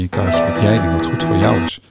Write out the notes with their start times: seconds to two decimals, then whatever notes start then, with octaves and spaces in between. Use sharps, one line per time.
0.13 E2
0.27 E5
0.34 E2 D5
0.55 E3
0.77 E3
0.99 E2
1.20 E3
1.41 E2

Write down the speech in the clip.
je kaartje wat jij denkt dat goed voor jou is.